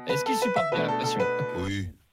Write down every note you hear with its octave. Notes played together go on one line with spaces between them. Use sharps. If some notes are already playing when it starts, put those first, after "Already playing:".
Already playing: B2
B4
A4
B4
E5
B2 A3 D4 B4
A4
A4
B4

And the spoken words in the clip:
Est-ce qu'il supporte bien la pression? Oui.